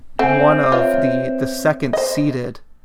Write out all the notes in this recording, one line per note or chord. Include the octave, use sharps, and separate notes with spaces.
A3 C4 F#5 G#5
F4 B4 C#5 D#5 E5
C5 D#5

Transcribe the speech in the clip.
one of the the second seeded